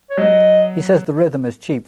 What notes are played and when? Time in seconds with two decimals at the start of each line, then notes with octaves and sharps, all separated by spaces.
0.10 C#5
0.17 F#3 D#5